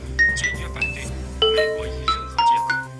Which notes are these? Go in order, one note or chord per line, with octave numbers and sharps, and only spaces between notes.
A#6
B6
E7
A4
D#5
E6
A#5
F#6